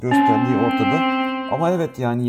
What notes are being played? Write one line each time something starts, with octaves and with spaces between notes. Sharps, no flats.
C4 C#4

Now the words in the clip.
gösterdiği ortada. Ama evet yani